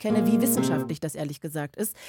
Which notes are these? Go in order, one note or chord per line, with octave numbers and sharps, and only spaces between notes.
A#2 G#3 A#3
C3 C4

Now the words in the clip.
kenne, wie wissenschaftlich das ehrlich gesagt ist.